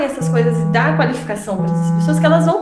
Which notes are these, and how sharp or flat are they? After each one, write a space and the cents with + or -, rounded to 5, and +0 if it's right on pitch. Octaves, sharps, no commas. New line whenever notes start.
E3 -30
E3 +25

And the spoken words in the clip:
em essas coisas e dar qualificação para essas pessoas que elas vão